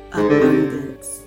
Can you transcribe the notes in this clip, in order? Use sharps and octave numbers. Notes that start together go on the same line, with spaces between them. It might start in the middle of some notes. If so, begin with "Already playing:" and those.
G#2
D3
C3